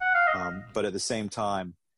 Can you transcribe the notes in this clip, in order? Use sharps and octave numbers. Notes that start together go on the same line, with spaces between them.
F#5
F5
D#5